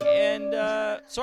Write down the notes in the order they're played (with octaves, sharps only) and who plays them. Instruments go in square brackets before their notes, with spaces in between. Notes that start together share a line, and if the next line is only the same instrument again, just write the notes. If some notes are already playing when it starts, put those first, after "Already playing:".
[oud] C#4 D5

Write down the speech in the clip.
and uh, so